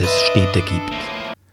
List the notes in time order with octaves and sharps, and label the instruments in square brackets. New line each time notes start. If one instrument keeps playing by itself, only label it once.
[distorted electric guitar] D4 [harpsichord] B4 C5 E5 [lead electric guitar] D#5
[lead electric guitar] A4
[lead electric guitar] A2 F3 [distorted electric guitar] A#3